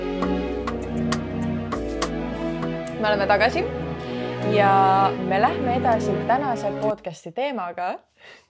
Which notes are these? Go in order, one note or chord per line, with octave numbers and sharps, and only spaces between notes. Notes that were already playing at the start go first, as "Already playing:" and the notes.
Already playing: F#3 C#4 G#4
F#2 D#3 A#3
E3 B3 E4
D#2 C#3 E3 B3
B2 F#3 B3 D#4 G#4
F#2 D#3 G#3 B3
C#3 G#3 C#4